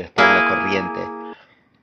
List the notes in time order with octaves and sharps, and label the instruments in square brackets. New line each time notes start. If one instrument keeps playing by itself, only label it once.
[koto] A#3 E4 G#4